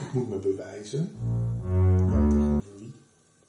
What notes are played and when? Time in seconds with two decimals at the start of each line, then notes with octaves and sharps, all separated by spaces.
1.17 A#1
1.62 F#2
2.09 D2